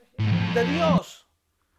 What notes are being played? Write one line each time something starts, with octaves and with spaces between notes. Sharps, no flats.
A2
G#2
F2